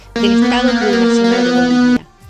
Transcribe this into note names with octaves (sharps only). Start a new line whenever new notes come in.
A#3
B3
A#3
B3
A#3
A#3
B3
B3